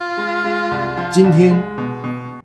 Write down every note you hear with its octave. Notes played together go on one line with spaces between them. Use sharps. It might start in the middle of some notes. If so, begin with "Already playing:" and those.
Already playing: F4
G#3
G#3
C2
F3
C2
G#3
B2
B2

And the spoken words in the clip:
今天